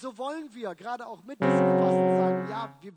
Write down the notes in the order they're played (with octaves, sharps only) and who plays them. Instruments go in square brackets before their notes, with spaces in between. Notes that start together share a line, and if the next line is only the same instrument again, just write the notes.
[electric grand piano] C#3 C4 [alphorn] F#3